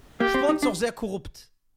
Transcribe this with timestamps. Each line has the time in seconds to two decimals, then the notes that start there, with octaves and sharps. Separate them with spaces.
0.20 A#3 G4
0.34 C4
0.49 D#4
0.63 D4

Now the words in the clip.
Sport ist auch sehr korrupt.